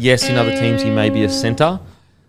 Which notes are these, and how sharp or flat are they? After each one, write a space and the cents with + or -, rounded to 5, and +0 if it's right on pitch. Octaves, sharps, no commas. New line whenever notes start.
C#4 -40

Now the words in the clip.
yes, in other teams he may be a centre.